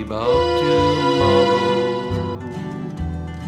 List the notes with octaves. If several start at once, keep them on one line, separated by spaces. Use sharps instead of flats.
F4 B4 B5